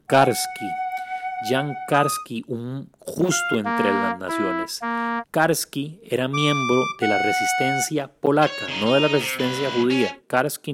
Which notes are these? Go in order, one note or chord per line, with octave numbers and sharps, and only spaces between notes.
F#5
D#6
F5
A#3
E4
A#3
D6
F#5
C5 C#5
C#3 D#4
D#4
C3
C2 B4
C#4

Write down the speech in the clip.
Karski. Jan Karski, un justo entre las naciones. Karski era miembro de la resistencia polaca, no de la resistencia judía. Karski